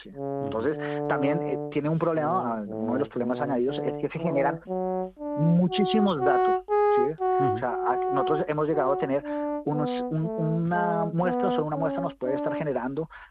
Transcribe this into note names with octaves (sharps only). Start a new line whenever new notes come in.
C#3
D3
B2
A2
B2
D3
E3
F#3
D4
F#4
F#4
G#4
F#4
F#4
F#4
D4
B3
A3
G#3
B3
C#4
D4